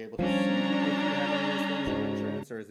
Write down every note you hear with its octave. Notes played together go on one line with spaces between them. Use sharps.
F3 G3 C#4 D4 A#5
G#2 F#4